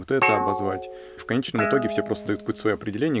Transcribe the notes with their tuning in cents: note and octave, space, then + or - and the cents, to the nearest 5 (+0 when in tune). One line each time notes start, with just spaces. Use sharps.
F#4 +0 A4 -35 C#5 -45
G#3 +0 E5 +25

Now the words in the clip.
вот это обозвать. В конечном итоге все просто дают какое-то свое определение